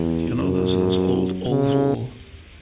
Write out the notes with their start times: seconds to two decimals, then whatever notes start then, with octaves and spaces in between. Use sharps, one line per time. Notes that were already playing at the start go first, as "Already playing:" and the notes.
Already playing: E2
0.41 F#2
1.50 C#3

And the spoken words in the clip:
you know, those those old oval